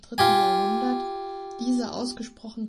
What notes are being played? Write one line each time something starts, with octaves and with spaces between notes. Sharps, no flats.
F4 G4 G#5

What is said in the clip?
dritten Jahrhundert, diese ausgesprochen